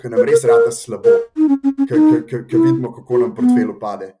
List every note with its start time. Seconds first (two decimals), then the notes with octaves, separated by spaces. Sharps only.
0.16 B4
0.31 A#4
0.46 A#4
1.04 A#4
1.37 D#4
1.49 C#4
1.63 C#4
1.78 C#4
1.93 D#4
2.52 E4
3.11 F#4
3.40 B3